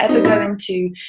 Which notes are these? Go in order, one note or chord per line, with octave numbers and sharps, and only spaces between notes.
G3 C4 D#4
A#2 E4